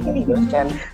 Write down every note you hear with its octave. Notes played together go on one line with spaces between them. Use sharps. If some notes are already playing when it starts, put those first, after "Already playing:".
Already playing: F3 A#3
G2
G2
A#3
G2
C4
D4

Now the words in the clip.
dosen.